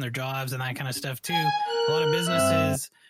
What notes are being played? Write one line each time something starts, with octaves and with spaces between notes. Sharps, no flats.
G#5 G#6
A#4 F#6
G2 C4 E5